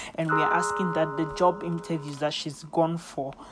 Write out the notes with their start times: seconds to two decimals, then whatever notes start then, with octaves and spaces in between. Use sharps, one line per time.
0.29 G#4 A#5 C6 D#6 E6 F#6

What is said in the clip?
And we are asking that the job interviews that she's gone for,